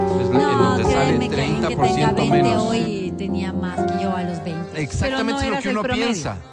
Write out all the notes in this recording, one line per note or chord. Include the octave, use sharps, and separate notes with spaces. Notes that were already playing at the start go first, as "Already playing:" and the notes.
Already playing: F#2 G4 G5
F#2
F#2 G#4 G#5
F#2
D3 G#4 G#5
D2
D2
F3
C2 F#4 F#5
C2
F3 F4 F5
A#2
E3
F2
F2
F2
G2 F4 F5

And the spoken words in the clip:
es la, no, en donde sale créeme que alguien que tenga 30% 20 menos. hoy tenía más que yo a los 20. Exactamente Pero no es lo que uno promedio. piensa.